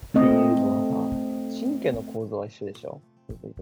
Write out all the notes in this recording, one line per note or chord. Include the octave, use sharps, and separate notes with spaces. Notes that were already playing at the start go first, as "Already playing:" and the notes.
A3 C4 D#5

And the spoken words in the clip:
ていうのはさ、神経の構造は一緒でしょ？